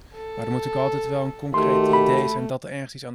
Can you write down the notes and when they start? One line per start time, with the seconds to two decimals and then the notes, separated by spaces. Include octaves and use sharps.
0.15 A4
1.54 D#3 A3 F#4 G4 C6
1.93 B5